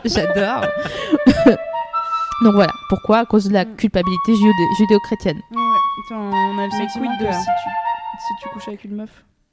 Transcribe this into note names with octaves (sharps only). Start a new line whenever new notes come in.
D5
D5
C#5
D5
E5
A#5
E6
E6
D6
C#6
A#5
C#6
A#5
G5
G5
A5
F5
A5
A#5
A#5
C#5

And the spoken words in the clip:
J'adore. Donc voilà, pourquoi? À cause de la Mm. culpabilité judéo- judéo-chrétienne. Ouais. On a le Mais sentiment de que. si tu, si tu couches avec une meuf?